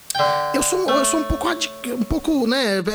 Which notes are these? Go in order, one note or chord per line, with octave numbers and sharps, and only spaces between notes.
D3 G5
A3 C#5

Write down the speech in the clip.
eu sou, eu sou um pouco, um pouco, né?